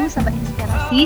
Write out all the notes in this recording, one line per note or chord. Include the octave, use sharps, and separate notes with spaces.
C3 E3 A3 A#3
F2 G#2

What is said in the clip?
Sobat Inspirasi